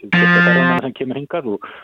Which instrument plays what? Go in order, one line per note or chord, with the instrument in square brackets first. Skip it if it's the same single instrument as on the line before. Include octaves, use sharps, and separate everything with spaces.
[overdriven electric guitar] F3